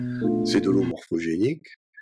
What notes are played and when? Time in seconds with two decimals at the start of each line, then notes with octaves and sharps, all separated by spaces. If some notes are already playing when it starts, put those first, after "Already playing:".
Already playing: B2
0.21 A3 D4 F4
0.69 B2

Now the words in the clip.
C'est de l'eau morphogénique.